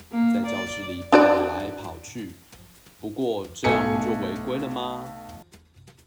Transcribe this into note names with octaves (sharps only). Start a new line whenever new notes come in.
A#3
D5
D4 F#4 D5
B1 A3 G#5 C#7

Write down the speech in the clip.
在教室里跑来跑去，不过这样不就违规了吗？